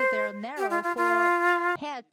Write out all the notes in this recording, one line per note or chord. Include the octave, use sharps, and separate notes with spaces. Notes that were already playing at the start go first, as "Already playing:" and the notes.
Already playing: C5
G4
F4
F4
F4